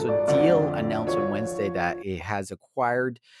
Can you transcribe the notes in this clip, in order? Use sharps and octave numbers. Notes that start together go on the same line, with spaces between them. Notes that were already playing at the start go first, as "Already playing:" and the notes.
Already playing: G#2 F3 A4
D5
F2 D3 F3 D5
F3 C#5